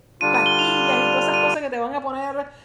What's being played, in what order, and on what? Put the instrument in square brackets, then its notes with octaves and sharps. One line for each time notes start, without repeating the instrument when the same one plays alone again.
[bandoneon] D3 G3 D4 F4 [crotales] D#7
[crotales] D#7
G7
F7
D#7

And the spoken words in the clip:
pastillas y todas esas cosas que te van a poner